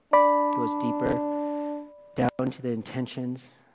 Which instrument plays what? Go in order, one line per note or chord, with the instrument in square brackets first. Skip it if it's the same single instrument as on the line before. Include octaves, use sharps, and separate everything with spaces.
[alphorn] D4 [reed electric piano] D5 B5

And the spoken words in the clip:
it goes deeper down to the intentions